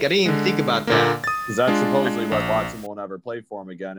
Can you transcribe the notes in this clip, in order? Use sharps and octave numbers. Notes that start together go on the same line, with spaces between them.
D3 G#3
A#2 D3 A#3
D#6 A6
G#3 D4 F4
A#1